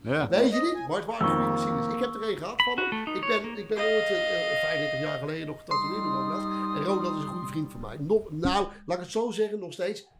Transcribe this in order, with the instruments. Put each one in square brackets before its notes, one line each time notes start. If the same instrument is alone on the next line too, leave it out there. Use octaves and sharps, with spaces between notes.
[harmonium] E2
A2
D#5
G#5
[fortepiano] F2 D#3 [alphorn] A#3 [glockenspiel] C#6 E6
[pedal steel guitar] B5
F#4
A3
D#4
C#5
A#3
[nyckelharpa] D#5 F5
[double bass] G3 [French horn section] D#4 [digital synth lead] C6 [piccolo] D#6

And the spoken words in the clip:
Ja. Weet je niet? Maar het waren goede machines. Ik heb er een gehad van hem. Ik ben, ik ben ooit eh, eh, 35 jaar geleden nog getatoeëerd door Ronald. En Ronald is een goede vriend van mij. Nog, nou, laat ik het zo zeggen, nog steeds.